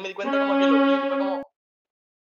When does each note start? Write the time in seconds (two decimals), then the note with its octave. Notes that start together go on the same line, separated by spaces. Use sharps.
0.25 C#4